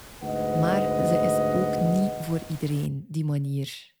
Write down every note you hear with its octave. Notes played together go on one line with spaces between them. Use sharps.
D2 G#2 B4 D#5 F#5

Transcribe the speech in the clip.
Maar ze is ook niet voor iedereen, die manier.